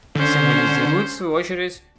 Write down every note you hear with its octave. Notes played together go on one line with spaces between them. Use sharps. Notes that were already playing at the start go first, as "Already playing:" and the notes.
D3 C#4 C5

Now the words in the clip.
символизирует, в свою очередь,